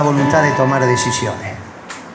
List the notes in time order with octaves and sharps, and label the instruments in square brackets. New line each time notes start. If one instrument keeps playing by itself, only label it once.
[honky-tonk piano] F#3 G#3 D4 [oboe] A5 [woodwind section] B5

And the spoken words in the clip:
voluntad de tomar decisiones.